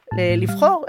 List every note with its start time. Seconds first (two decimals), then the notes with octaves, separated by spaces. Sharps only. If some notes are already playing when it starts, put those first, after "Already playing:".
0.11 A2 A5
0.29 A2
0.49 G3 F5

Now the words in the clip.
ל- לבחור